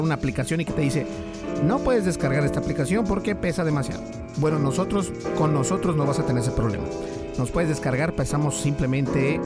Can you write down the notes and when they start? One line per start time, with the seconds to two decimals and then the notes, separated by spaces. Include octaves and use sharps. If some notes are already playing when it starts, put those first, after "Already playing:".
Already playing: G2 E3 G#3
0.68 G2 E3 G#3
1.44 F3 A3 D4
2.19 F3 A3 D4
2.96 A#2 F#3 A3 C#4 E4
3.72 A#2 F#3 A3 C#4 E4
4.48 A#2 F3 A#3 D#4 G4
5.24 A#2 F3 A#3 D#4 G4
6.01 C#3 E3 G3 B3
6.77 C#3 E3 G3 B3
7.53 C#3 E3 G#3 C4
8.29 C#3 E3 G#3 C4
9.06 E2 C#3 F3 A#3 C#4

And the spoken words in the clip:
una aplicación y que te dice, no puedes descargar esta aplicación porque pesa demasiado. Bueno, nosotros, con nosotros no vas a tener ese problema. Nos puedes descargar, pesamos simplemente,